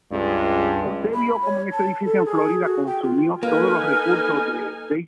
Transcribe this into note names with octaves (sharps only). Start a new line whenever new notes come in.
C#2 G2 G#3
B5
C#5
A5
A4
G#4
F#4
G5
F4
A#3 D#4 A4 B4 G#5 F6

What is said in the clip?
usted vio cómo en ese edificio en Florida consumió todos los recursos de Dade